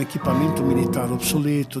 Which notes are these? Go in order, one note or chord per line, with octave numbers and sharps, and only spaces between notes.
A#1 G2 F3 A#5 C#6 D#6
F2 G#2 A#3 G#4
E3 F#3 B3 D4 A4 A#4
F1 F#3 C#7
F#1 A3 A#4